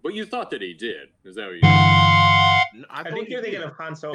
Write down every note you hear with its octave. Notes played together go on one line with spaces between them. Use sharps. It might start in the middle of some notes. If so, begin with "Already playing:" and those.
G2 D3 E3 F5 F#5 C6